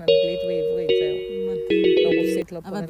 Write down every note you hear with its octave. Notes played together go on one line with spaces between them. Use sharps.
A#4 C#5
F#4 A#4
E4 G#4
F#4 A#4
G#4 B4
E4